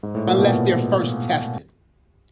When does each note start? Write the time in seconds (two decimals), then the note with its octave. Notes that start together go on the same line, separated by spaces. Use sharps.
0.03 G#2
0.15 A2
0.27 A#2
0.38 B2